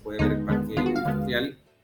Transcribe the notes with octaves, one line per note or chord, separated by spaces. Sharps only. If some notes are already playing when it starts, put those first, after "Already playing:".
D#2 D3 G#3 B3 D#4
D#2 D3 G#3 B3
D#2 D3 G#3 B3 F4
F#4
F5
D#2 D3 G#3 B3